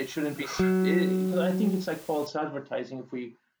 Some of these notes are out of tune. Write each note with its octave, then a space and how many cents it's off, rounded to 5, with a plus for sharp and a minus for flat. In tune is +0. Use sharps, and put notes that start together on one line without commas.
F#3 +15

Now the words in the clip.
It shouldn't be because I think it's like false advertising if we